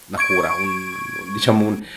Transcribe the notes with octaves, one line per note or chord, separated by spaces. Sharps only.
C#6 G#6 D7